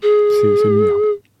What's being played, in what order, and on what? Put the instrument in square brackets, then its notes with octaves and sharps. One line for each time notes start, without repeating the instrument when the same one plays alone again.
[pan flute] G#4